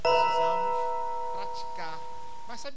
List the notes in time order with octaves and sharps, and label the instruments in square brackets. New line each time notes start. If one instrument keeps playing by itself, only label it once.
[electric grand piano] B4 E5 [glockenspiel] A#5 B5